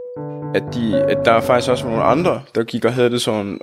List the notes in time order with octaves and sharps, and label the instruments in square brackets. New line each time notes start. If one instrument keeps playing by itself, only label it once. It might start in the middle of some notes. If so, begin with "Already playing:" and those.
Already playing: [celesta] B4
[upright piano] D3
D3
G1
[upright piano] C#4 [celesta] C#5
[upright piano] G1
G1
D2
C#3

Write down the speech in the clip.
at, de, at der er faktisk også nogle andre, der gik og havde det sådan,